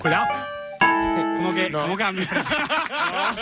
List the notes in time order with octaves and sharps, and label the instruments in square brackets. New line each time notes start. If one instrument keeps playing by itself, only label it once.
[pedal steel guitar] F5 G#5
D5 G5
[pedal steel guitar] G#3 E4 A4 [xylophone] G5 B5 G#6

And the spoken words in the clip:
Cuidado. sí, sí. ¿Cómo que, No. cómo que a mí